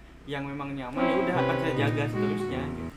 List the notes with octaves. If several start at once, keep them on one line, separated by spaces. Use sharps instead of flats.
C4 C#4 E4
C3 C#4 B4
A#2 D#4
G#3 F#4
E2